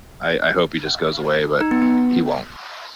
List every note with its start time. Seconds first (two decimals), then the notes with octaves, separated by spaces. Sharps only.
1.61 D#4
1.71 B3
1.82 B3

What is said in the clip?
I, I hope he just goes away, but he won't.